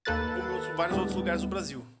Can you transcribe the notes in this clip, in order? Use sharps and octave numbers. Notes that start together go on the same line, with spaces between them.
D#2 A#3 A4 B4 F#6 A6
D2 A2 G3 G#3 B3